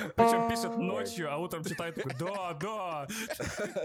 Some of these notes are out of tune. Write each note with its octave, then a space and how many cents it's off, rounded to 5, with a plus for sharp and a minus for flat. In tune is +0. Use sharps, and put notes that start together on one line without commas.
A#3 -15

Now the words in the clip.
Причем пишет ночью, а утром читает да, да.